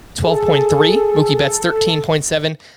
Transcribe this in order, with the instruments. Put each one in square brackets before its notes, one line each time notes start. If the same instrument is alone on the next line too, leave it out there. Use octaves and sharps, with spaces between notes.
[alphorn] G#4 [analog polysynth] A4